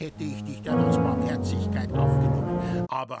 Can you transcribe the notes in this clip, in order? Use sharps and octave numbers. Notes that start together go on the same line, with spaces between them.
G#2
F2 A2 E3 A#3 B3 C#4
F#1 F#2 G#3
F#1 D#2 A#2 C#3
G#1 D2 A#2 F3